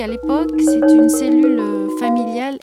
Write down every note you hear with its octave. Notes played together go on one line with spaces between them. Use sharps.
B4
D#4
A#4
D#4
C#5
D#4 C#5
C#5
A#4
D#4
B4
F#4
B4
F#4
F#4 F5
B4